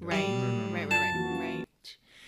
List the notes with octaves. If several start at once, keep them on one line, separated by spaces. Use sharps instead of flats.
D3 F#3 G3
F4 A5
E3 A#3 F#4
C#4 F4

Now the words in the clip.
does Right. that. No, no, no, Right, no, right, no, right, no, no, no. right.